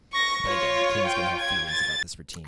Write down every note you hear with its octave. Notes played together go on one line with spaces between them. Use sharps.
C#6 A#6
F4 C#5
F4 G5
G#6
A6